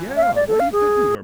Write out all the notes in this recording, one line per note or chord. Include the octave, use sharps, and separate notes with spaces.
E5
F5
D5
A4
F5
G#4